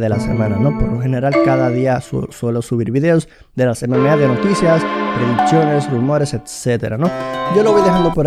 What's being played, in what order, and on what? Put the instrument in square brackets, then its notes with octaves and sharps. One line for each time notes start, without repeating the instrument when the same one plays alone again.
[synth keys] B2 C#7 [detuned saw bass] A3
[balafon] E4 D5 E5
[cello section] G#3 C5 [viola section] D4 F4 [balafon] A4
[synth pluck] F#5
[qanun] C3
C5
F#5
D3
E4
F#4
G5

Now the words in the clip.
de la semana, ¿no? Por lo general cada día suelo subir videos de las MMA, de noticias, predicciones, rumores, etcétera, ¿no? Yo lo voy dejando por